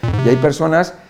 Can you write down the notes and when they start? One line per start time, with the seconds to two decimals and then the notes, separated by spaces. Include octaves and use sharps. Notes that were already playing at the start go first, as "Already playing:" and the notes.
0.03 A#2
0.08 F2
0.13 G#2
0.18 C3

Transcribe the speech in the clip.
Y hay personas